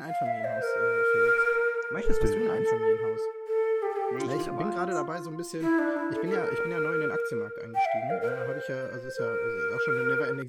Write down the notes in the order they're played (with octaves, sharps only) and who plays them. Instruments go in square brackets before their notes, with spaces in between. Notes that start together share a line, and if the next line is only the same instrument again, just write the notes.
[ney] F5
E5
C5
A#4
A4
A4
G4
A4
G4
F4
E4
D4
E4
A4
A4
A#4
G5
E5
F5
A#4
A#4
C5
A#4